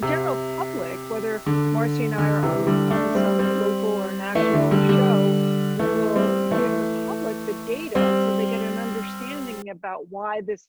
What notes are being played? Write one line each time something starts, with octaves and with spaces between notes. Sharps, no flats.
C3
D3
D3
C3 E3
D3 G3
A3 D4
G3 C4
G3 C4
E3 A3
D3
D3 G3
D3 G3
E3 A3
G3 C4
E3 A3
G3 C4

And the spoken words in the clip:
general public whether marci and i are on on some local or national show we will give the public the data so they get an understanding about why this